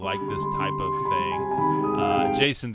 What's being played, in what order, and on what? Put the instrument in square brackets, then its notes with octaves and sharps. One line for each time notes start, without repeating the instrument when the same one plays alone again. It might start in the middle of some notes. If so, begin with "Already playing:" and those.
[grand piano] G3 B5
D3
C6
G3 B5
C6
D3
G3 C6
C3
B5
G3
G#5
C3
G#5
D#3 B5
G#3
D#6
C3 F5
G5
C3
G5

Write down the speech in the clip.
like this type of thing. Uh, Jason,